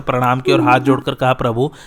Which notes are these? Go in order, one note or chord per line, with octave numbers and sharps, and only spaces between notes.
F#4
E4
D4
C#4